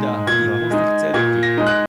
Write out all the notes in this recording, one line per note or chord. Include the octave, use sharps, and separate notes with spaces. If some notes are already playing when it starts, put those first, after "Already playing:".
Already playing: G#3 D#4
A#2 G#6
G#3 D#4
A#2 G#6
A#6
G#3 D#4
F#6